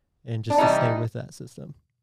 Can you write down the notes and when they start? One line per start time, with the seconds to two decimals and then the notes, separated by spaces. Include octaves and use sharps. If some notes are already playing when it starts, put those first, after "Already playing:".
0.50 D4
0.58 C3 E3 G3 D#4